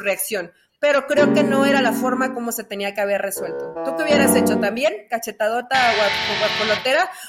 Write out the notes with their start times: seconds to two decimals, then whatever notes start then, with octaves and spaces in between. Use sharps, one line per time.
1.17 C#3 G3 G#3 A#3 C#4 D4
3.36 C#2
3.75 E3
4.10 G2 F#3 A#3 G4
5.75 F#3 A3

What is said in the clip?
reacción, pero creo que no era la forma como se tenía que haber resuelto. ¿Tú qué hubieras hecho también? Cachetadota guajolotera,